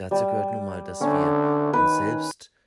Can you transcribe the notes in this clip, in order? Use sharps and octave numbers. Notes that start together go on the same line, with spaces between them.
G3
D3 C#4
D#3 B4